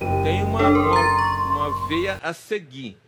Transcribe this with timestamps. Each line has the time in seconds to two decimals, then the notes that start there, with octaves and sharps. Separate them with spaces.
0.01 F#1 G4 D#7
0.59 D4 A4 C#5
0.75 A#4 C6
0.93 A#5 A6
1.18 C#6